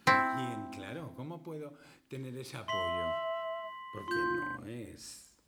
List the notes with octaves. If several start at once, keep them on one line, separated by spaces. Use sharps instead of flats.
C4 E4
E5 C6 B6 F#7
F4 C6 G6